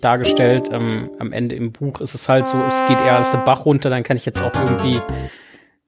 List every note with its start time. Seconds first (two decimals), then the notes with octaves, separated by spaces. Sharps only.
0.24 D4 F4 G4 D#5
2.41 C4
4.35 F#2 B3 F#4 G4
4.54 F#2 A#2 D#3 C#4 D4 F4
4.66 F#2 G3 A#3 C4 A#4
4.78 A3 C#5
4.92 F4 C#5
5.09 C2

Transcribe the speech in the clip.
dargestellt. Ähm, am Ende im Buch ist es halt so, es geht eher als der Bach runter, dann kann ich jetzt auch irgendwie